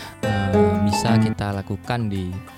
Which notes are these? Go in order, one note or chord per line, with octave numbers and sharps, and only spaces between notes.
C4
G#3
A5
A2